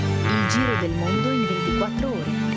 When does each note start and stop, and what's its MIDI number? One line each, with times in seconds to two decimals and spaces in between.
0.23 0.79 45
1.06 1.84 69